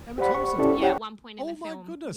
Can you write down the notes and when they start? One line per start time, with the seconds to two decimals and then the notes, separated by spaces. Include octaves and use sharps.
0.18 G4 C5 D5 F#5 B5
0.35 C#6
0.58 C#4 E4 G4 A4 D5
0.82 G4 C#5 F#5 G5